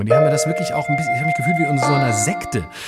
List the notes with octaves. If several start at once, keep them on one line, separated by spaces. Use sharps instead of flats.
A#4 D#5 F5
D4 F4